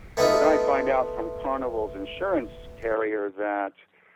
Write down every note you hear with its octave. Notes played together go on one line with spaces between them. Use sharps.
A3 B3 D#4 F4